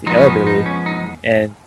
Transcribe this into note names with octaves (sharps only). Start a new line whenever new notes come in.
F3 G#3 B3 D#4
C#4
D#4
D#4
C#4
D#4